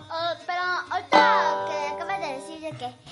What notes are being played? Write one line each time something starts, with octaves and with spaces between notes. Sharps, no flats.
G3 A4 B4